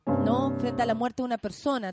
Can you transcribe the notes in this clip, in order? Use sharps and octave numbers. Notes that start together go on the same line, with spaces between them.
G2 C3 A#3 C#4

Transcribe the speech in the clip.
¿no? Frente a la muerte de una persona.